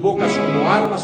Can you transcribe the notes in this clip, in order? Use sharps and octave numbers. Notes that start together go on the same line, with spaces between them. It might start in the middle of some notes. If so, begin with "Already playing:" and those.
G#3 B3 C#4 E4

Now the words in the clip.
bocas como armas,